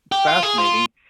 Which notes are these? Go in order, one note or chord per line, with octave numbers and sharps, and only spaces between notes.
G4
F4
G#4
F4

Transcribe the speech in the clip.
fascinating,